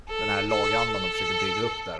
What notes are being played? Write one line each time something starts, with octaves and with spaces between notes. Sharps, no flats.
A4
A4
A4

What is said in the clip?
den här lagandan de försöker bygga upp där.